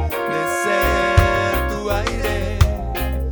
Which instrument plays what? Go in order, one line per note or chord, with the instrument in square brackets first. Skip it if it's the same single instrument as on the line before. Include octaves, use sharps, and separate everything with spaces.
[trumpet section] F4 C#5